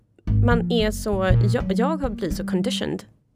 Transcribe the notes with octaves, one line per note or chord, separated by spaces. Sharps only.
G#1
F3
F#1
G#2
A#2
F#3
A#3
G3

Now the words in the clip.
man är så, jag, jag har blivit så conditioned